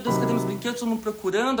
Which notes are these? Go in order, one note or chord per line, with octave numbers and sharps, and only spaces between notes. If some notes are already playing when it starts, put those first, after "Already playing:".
C3 D#3 F#3 B5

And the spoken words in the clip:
Deus, cadê meus brinquedos? Todo mundo procurando,